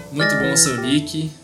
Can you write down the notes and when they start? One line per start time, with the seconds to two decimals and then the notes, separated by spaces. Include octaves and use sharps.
0.20 G#3 G#4 D5 F6 A6 A#6
0.44 E3
0.66 E6
0.78 G4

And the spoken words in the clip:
Muito bom o seu nick.